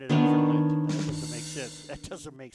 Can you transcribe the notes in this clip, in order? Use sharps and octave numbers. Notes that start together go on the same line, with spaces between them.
D#3 B3 D4 C#5